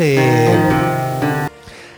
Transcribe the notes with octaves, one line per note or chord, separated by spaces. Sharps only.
D#3
F3
D#3
C3
D3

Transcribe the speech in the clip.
eh,